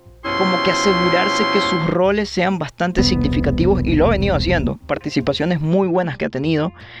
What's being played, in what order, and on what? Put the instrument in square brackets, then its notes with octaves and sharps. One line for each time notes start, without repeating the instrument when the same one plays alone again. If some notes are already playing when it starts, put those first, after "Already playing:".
[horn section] B2 F3 C#4 E4 G4 C6
[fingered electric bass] E1 C2 B3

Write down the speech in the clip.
como que asegurarse que sus roles sean bastante significativos y lo ha venido haciendo. Participaciones muy buenas que ha tenido